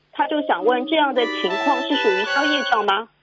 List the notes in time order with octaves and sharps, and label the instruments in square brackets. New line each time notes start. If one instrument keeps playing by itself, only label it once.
[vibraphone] C5 D#5
D4 D#4 C#5
[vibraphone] D#4 F#4 G4 [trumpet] D5 [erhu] B5
[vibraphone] E4 C#5 [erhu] E5 [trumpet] A5
[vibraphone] G4 [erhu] B4 [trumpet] A5
[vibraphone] C5 G5 B5 [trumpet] C#5 [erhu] F#6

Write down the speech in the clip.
他就想问，这样的情况是属于消业障吗？